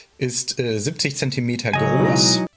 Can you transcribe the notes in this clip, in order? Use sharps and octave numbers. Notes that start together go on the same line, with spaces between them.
C#3 F#3 D#5 G#5
B2 E3 G#3 D#4 A#6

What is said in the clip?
Ist äh, 70 Zentimeter groß.